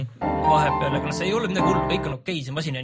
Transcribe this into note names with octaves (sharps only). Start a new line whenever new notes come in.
D#2 D3 G3 C4 F5 A5
G5 A#5
A5 C6
F2 D3 A3
C2 C3 D#3 G3 C4 A5 C6